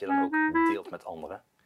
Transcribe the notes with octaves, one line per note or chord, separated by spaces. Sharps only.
C#4
D#4
E4